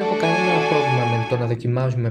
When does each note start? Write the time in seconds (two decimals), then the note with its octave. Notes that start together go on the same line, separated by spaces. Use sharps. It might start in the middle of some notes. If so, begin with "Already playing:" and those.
Already playing: A3 D4 F#4 A4
0.19 G#5
0.58 G#5